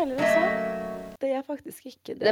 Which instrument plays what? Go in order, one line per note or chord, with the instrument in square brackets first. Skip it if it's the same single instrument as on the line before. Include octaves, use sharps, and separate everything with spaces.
[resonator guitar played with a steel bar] F#3 A3 A#3 C#4 D#5 E5